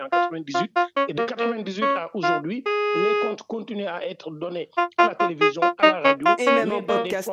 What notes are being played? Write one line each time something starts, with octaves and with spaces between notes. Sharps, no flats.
F4
F4
F4
C#4
A#3
A#3
C#4
F4
G#4
F4
F4
F4
G#4
F4
D#4
C#4
F4
C#4
A#3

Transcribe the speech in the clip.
en 98 et de 98 à aujourd'hui, les comptes continuent à être donnés à la télévision, à la radio. Et même en podcast,